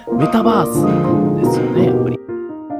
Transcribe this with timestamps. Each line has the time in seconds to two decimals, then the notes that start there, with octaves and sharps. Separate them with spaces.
0.07 A#3 F4 A#4
0.41 A#3 F4 A#4
0.74 D3 F3 G#3
1.09 D3 F3 G#3
1.42 B2 A#3 D#4
1.75 B2 A#3 D#4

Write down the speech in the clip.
メタバースなんですよね、やっぱり。